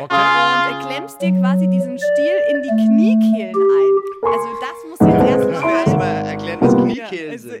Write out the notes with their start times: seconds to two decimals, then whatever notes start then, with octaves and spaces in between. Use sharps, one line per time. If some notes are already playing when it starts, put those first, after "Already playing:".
0.11 C#3 F4 G#4
1.22 F#3
2.02 D5
2.70 A3
3.54 G4
4.23 A#4 G#5 C6 C#6
5.00 D#1 G#2 E3 D#4 B4 F#5
5.19 G#3 C4 B4
5.62 E4 C6 D7
5.86 G#1
6.61 C3 G3 A#3 B3 F4